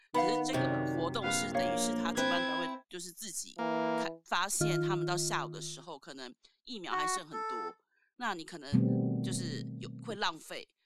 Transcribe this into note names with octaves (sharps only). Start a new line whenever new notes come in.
D#3 B3 F5 F#5 B5
F#2 C3 C5 D5
A#1 B4 F5
A#3 C#5 F5
C4 E4 B4 G#6
E3 A#3
D#3 F4
F#4
A4
B2 D#3 G3 A3 B3 C4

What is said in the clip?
可是这个活动是等于是他主办单位就是自己看发现他们到下午的时候可能疫苗还剩很多，那你可能。就是有会浪费，